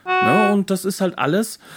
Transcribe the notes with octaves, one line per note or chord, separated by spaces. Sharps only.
F#4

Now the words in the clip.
Ne, und das ist halt alles